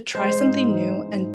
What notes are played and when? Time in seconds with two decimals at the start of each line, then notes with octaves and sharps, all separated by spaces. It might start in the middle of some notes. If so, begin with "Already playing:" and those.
0.15 G#3 C5
0.41 G#2
0.67 E3
0.94 G#2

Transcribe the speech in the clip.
try something new and